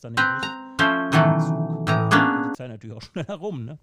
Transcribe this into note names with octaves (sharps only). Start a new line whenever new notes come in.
C4 B4 A#5
A#5
F3 A3 C#4 C5
B2 D#3 E3 F#3 A3
A2 E3 A#5
A#3 B3 C#4 D4 G#4